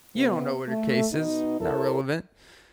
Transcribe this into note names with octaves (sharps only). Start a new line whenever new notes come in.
C3 B3
A3
B2 B3 D#4
E4 A4 A#4 C#5